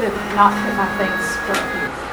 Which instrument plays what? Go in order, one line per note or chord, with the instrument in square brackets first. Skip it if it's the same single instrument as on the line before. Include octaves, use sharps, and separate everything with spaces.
[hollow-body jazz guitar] G#3
[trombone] C3 [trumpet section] D#4 F#4 C#5
[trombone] A#4
[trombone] C4 [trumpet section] G#4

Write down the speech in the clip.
have not put my things right here.